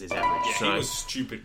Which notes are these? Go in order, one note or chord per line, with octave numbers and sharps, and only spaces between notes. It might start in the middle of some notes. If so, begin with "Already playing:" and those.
D5
F5
B5